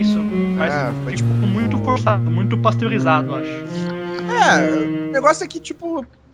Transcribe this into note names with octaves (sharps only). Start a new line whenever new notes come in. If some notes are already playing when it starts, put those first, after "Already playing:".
Already playing: G#3
F#3
C#3
A#2
G#2
A#2
C3
D#3
F3
D#3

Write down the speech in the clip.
isso. Mas É, foi ficou muito forçado, muito pasteurizado, acho. É, o negócio é que, tipo,